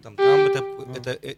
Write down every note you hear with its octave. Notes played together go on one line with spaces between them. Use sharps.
G4